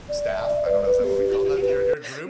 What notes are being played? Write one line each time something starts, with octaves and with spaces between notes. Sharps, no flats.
D5
E5
E5
D5
B4
B4
G4
B4